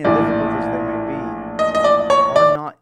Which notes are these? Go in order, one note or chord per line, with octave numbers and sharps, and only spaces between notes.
A#1 A2 E3 D5
D#5
D#5
D5
C#5
D5